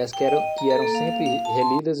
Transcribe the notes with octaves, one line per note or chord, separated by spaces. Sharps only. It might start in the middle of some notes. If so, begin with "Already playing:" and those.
G5
D#5
A#5
A4
A#3
F5
F5
F5
A5
C6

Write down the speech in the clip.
as que eram, que eram sempre relidas